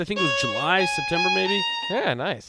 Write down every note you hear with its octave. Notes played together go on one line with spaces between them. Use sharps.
C#5
G#5
G#5
A#5